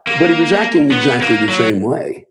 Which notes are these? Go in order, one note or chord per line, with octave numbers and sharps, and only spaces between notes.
A#3
B3
A#3
F#3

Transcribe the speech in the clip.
But he was acting exactly the same way.